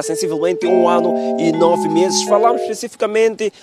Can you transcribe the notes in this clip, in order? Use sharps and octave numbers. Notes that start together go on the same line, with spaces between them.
A4
A#3 G4 C5 D#5 E5 G5
G#3 F#4 G#5 A5
F#4 G#4 A#4 D#5 F5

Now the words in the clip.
sensivelmente um ano e nove meses. Falamos especificamente